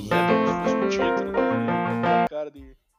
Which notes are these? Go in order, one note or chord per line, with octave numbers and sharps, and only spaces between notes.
F3
A3 C4
F3
A3 C4
G3
C4 F4 A#4
G3
C4 F4 A#4
A#2
F3 A#3
A#2
F3 A#3